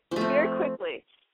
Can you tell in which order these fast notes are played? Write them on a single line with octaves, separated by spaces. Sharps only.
F3 A3 C4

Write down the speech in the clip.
very quickly.